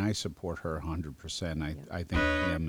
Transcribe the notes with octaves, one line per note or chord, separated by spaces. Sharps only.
D#2 E3 D4 B4 C#5 D#5